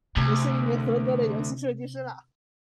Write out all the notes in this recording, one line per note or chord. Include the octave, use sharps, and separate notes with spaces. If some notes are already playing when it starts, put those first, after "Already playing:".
D2 C3